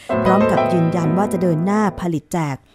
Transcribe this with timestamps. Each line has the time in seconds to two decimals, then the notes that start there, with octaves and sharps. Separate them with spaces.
0.09 A2 F#3 B3 C5 E5
0.25 B4 D#5
0.41 A4 C5
0.56 A2 F#3 B3 E5 G5
1.04 A2 F#3 B3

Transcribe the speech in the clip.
พร้อมกับยืนยันว่าจะเดินหน้าผลิตแจก